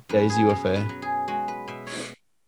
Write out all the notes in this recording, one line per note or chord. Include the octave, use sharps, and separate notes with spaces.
F#2 B4
G#4
B2
B4
F#3
G#4
G#3 F#4
B4
B2 E5
C#5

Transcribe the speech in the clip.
Yeah, he's UFA.